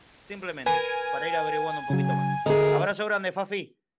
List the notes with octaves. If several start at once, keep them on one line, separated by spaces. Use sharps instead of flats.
A#4 B4 G#5
C#3 F#3
D2 G#4 A#4 D#5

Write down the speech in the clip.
simplemente para ir averiguando un poquito más. Abrazo grande, Fafi.